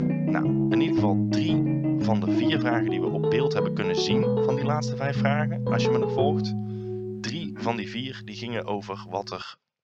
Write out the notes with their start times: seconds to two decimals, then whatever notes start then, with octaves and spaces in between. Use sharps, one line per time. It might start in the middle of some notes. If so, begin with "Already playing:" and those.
Already playing: D#3 F#3 A3 B3
0.10 C#4
0.27 D#4
0.44 C#3 G#3 E4
0.71 E4
0.88 E4
0.97 A2 G#3 D#4
1.32 D#4
1.49 C#3 E3 A3 D#4
1.66 C#4
1.84 D#4
2.01 A2 G#3 C#4
2.27 D#4
2.34 E4
2.43 D#4
2.53 B2 A3 D#4
2.71 E4
2.89 F#4
3.06 D#3 A3 G#4
3.24 A4
3.40 A4
3.58 D#3 F#3 A3 B4
3.84 A4
3.97 F#4
4.10 B2 G#3 A4
4.23 B4
4.37 A4
4.50 B4
4.63 B2 A3
5.15 B2 G#3
5.66 B2 F#3 A3 B4
5.85 A4
6.02 G#4
6.18 A2 G#3 F#4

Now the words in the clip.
Nou, in ieder geval drie van de vier vragen die we op beeld hebben kunnen zien van die laatste vijf vragen, als je me nog volgt. Drie Mhm. van die vier die gingen over wat, er,